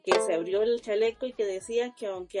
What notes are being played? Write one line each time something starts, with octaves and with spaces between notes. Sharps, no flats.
A3 C5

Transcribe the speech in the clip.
que se abrió el chaleco y que decía que aunque